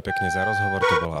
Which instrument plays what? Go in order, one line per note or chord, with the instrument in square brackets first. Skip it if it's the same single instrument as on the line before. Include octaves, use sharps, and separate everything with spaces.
[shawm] G5
[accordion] A#4 B4 C#6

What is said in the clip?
pekne za rozhovor. To bola